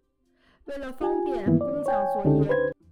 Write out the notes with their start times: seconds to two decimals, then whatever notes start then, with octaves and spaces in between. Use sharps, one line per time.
1.01 F4 G4 G#5
1.46 G2 D#3 E3 A#3 B3 E4
1.61 D5
1.86 C#5 G5 G#5
2.24 C#2 D3 C#4 D#4 G4 A4
2.49 B4 C5 G#6